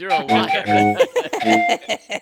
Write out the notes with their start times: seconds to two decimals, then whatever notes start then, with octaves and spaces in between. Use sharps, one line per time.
0.10 G5
0.29 A2 F#5
0.48 G5
0.67 G#2 F#5
1.40 F#5
1.44 A2 F5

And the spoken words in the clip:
You're a liar.